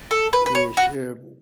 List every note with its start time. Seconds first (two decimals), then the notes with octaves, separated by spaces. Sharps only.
0.11 A4
0.33 B4
0.46 B4
0.55 C#5
0.77 F#4